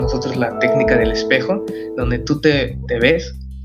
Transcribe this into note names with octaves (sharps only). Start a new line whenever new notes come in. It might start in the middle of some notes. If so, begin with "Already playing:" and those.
Already playing: F#3 A4 B4
B2
A2 A4
F#3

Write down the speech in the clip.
nosotros la técnica del espejo, donde tú te, te ves